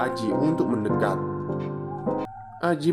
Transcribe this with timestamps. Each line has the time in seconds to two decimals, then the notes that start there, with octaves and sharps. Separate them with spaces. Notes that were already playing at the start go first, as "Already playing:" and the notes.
Already playing: F3 C4 F4 C5
0.30 C3 G3 C4 D#4 B4
0.89 G2 D3 G#3 B3 F4
1.48 D3 G3 C4 F4
2.06 G#3 C4 D#4 B4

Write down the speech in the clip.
Aji untuk mendekat Aji